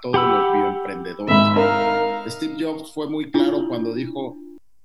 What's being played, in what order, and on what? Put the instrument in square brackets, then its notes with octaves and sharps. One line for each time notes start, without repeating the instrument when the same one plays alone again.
[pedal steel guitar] G4 F#5 B5 E6
[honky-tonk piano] G#1 G#2 [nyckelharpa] E5 B5
[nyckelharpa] D#4 F5 [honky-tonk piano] A#4
[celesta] D4 E4 F4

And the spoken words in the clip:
todos los bioemprendedores, ¿no? Steve Jobs fue muy claro cuando dijo,